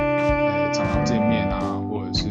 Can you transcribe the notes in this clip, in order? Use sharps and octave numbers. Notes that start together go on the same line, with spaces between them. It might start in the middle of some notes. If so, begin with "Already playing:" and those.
Already playing: D4
A2 F3
D4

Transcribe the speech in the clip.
诶常常见面啊，